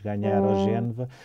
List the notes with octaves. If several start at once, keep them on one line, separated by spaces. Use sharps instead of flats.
G3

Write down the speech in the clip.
ganhar ao Génova,